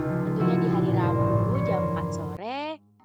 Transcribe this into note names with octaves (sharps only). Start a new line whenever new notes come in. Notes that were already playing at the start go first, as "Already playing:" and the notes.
Already playing: C#2 C3 D#4 F4
F3
F3
F3 E4 F#4
F3
A#1
A#2
G2 A#4 C5
A1
E3
G2 C#5
E2 A#4 C5
E2
E2